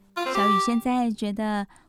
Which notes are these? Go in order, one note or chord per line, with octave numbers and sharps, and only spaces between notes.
F4
C4
G4